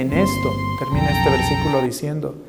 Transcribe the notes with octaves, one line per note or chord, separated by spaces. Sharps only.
G1 A#3 C4 C6
B1 F2 A4 G5 A#5